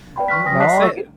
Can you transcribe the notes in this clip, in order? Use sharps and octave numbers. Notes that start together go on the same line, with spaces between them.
B4 D5 F5 G5 B5 C6
C6 C#6 F6 F#6 B6
G5 G#5 D#6 A#6
D#5 A5 F#6 B6 C7
C6 C#6 E6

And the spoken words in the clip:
no, no No, sé.